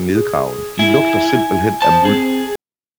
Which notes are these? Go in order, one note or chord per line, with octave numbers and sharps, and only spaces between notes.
G#4
E4 G#5
C5 A5
C4 G#4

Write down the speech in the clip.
nedgravet. De lugter simpelthen af muld.